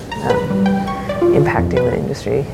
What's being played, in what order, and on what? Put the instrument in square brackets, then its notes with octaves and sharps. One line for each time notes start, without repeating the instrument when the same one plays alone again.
[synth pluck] A#5
B4
G3
G5
C#6
D5
F4
F2
B4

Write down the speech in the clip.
um, impacting the industry.